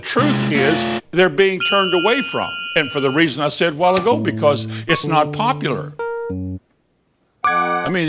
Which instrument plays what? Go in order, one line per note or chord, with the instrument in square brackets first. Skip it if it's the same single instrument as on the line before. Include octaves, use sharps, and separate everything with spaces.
[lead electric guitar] C3 G#3
A3 F4
[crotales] F6 D#7 F7 F#7
[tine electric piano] D6
A2
C#6
D3
A#4
F#2
[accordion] F2 F#5 [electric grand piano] D6 G#6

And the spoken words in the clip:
truth is, they're being turned away from. And for the reason I said a while ago, because it's not popular. I mean,